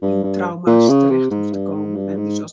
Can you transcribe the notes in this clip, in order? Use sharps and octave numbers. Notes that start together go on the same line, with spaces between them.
G2
G2
A#2
C#3
C3
G#2
G2
G#2
G2
G#2